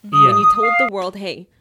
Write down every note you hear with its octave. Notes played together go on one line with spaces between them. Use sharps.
D#6
D#6
F5